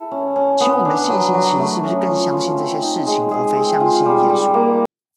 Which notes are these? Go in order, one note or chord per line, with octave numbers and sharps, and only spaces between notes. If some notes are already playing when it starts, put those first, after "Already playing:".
Already playing: E4 A4
C#4
C#4
B3
D4
F#3
F#3
A3
C#4
F3
F4
C4
D#4
G#3
G#4
C4
F4
G3
G3
A#3